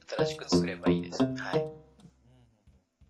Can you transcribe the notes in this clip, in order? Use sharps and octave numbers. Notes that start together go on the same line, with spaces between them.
D#3
F2
F2
C3
D#3